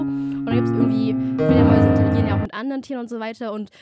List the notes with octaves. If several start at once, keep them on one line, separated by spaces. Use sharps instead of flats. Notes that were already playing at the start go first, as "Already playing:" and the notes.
Already playing: C#3
A#2
C3
D#3
F2
G2
G#2